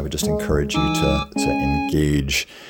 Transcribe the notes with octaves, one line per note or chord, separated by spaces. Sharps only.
G#3
E3 D#4 G#5 D6 E6
G#3 C#4 G#5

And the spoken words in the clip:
would just encourage you to, to engage